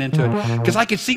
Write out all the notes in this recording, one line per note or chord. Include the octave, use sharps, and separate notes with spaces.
D#3
A#2
G#3
A#2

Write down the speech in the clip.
into it. Because I could see